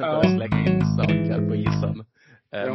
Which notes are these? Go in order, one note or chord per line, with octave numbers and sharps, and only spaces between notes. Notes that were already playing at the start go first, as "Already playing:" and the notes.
G#2 F#3
G#1
F#3
G#1
D3
G#2 E3
G#2
G#1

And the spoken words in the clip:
Började slänga in saker på isen. Eh, ja.